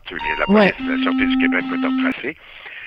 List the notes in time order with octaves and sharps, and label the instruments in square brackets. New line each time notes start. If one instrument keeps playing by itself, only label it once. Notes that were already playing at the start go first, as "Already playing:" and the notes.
[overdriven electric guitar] A#5
C4
C4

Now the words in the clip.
Tu, la police, Ouais. la Sûreté du Québec peut te retracer.